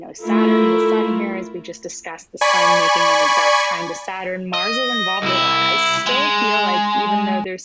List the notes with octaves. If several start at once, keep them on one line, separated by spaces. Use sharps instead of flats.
A3 E4 F4 A4 A#4
D5 G#5 B5 C#6
D#5
C2 E4
G#3